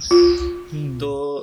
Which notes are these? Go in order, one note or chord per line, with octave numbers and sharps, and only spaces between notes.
F4